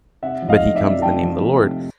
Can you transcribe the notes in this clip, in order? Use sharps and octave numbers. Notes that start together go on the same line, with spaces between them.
C3 E5 F#5
F3
D#5 F5
A3
D5 E5
C3
C3 G5 A5
F3
A3
C3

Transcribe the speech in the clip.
but he comes in the name of the Lord.